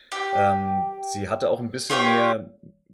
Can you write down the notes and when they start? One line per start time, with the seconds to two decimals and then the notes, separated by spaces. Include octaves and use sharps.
0.12 G4
1.90 F4 G4 C#5 G5